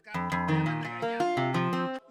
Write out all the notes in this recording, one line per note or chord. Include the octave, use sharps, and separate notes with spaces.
F2
F2
D#3
A#2
A#2
A#3
F4
C3
F3
C4